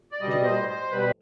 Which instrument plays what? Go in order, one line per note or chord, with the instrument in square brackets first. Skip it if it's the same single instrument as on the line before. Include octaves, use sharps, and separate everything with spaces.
[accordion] D5
B2 G3 D#5
C5
C5
B2 G3 B4